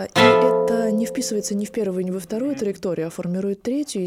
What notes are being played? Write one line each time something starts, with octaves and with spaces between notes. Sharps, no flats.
F3 B3 A4 E5 F5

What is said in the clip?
И это не вписывается ни в первую, ни во вторую траекторию, а формирует третью, и